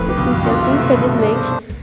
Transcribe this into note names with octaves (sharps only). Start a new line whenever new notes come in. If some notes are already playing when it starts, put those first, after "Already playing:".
Already playing: F2 A2 B4
G4
G2 B2
F5
G2 B2 F4
E5
A2 C3
B4
G2 B2 A4
D4
C5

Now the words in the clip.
se sentir assim, infelizmente,